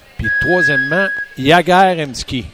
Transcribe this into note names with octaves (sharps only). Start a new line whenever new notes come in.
G#6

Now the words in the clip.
Puis troisièmement, Yaguer et Mdiki.